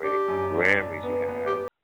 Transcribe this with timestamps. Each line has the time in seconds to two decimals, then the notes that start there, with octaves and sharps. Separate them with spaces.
0.03 D4 G4
0.28 F#2
0.53 D4
0.78 D4
1.03 B3
1.28 B3
1.46 G4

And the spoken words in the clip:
many Grammys you have.